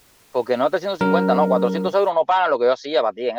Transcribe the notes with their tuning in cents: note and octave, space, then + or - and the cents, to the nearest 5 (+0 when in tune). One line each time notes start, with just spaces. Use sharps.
F#3 +25 C#4 +40 A#4 +0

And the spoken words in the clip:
porque no 350, no, 400 euros no pagan lo que yo hacía para ti en